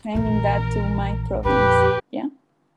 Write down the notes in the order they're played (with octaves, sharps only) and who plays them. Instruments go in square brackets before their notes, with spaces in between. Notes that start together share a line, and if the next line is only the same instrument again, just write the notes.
[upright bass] A#1 E3 [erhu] A#4
[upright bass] F2 A#2 [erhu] G4 [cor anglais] B4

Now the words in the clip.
Claiming that to my problems. Yeah.